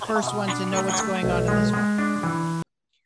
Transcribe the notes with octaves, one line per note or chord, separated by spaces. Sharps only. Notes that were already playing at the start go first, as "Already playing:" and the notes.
B2
D4
A3
A3
B1
G#3
G#3
D4
E3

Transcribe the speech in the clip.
first one to know what's going on in this one.